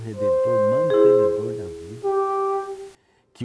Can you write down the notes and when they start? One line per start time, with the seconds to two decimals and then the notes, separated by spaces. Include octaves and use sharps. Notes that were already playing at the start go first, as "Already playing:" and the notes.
0.16 C5
0.90 E4 G#4
2.04 G4